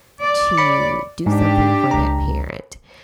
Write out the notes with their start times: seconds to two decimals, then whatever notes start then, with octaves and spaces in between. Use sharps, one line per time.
0.22 D5
0.58 C#5 B5 C#7
1.26 G#2 D4 G4
1.91 C#2 A#5